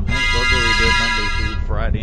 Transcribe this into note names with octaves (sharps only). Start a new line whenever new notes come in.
B5 D#6 F6 G#6 C7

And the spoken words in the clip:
Hank Vogler, we do it Monday through Friday